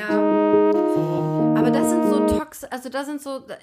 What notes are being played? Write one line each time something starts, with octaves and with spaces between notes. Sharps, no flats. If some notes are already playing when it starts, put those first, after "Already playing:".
G#3 D#4
G#3
G#4
D#4 F4
D#3
D#3
A#3
A#3
A#3
G#3